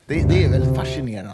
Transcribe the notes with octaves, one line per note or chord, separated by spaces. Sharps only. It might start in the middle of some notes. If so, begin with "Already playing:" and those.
F1 D2 G2
C3